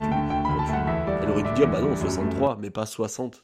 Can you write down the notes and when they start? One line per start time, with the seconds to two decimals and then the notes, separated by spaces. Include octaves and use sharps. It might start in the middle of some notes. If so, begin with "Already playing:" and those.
Already playing: D2 A3 A5
0.11 D3 G5
0.30 D2 G5
0.45 D2 B5
0.59 A5
0.69 A3 F#5
0.87 E2 E5
1.07 G3 D5
1.26 D3 D5
1.44 D4 E5
1.63 E2
1.83 G3
2.01 F#2
2.20 A3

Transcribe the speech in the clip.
Tu quand tu elle aurait dû dire bah non 63 mais pas 60.